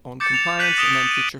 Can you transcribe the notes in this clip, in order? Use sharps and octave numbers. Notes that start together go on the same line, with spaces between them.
D6 G6 A6 C#7
F7
F#6 G6 B6 D#7 F#7
D#6 A#6 D7 E7 F7 G7
E7
D#7